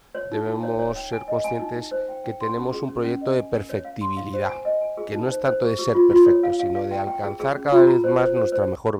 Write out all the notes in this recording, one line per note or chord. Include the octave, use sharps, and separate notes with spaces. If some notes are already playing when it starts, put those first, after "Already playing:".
C#5
D#4
D#4
C#5
C#5
G5
G#5
D#5
G#5
D#4
D#4
C5
G5
G5
C6
C#4
G#4
C#4
C#4
D#5
G#5
A#4
C#5
F5
C6
F5
C5
G#5
D#5
G#5
G#4
D#4
C5
C5
G4
G4
F4
F4
C#5
F5
F5
F5
G5
G5
G#4
G#4
C#4
F4
A#5
C5
C5
C5
C5